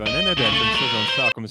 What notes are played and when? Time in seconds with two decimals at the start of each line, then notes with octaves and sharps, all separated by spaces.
0.07 D#5
0.38 C#3
0.53 A3
0.75 B4 A#5
1.08 C5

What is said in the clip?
vai ne? Nedēļu pirms sezonas sākuma